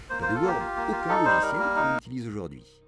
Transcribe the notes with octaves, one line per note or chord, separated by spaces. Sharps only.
A#3 C5
F4 C5
A4
A#3 G4
F4
A#3
F4
D#4 A4
G3 C5
G3 A#4
A#3
D#4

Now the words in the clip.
pas de Word, aucun logiciel que l'on utilise aujourd'hui.